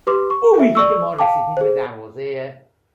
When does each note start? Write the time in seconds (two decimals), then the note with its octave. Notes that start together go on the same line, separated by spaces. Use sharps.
0.07 G4 B4 C6 D6
0.30 C#6
0.58 F4 E5
0.75 D5 C#6 E6
1.19 F5 G5 A5 D6
1.57 G#4 C5